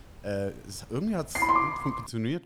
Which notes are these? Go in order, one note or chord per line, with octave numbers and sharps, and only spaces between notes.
C7
B5
C6
D6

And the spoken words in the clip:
äh, es, irgendwie hat es gut funktioniert,